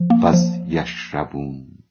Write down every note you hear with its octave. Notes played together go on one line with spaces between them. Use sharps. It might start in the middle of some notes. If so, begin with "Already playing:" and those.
Already playing: F3
A#3
F3